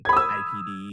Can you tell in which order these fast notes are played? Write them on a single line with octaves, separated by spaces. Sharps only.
G#6 B5 D#6 E6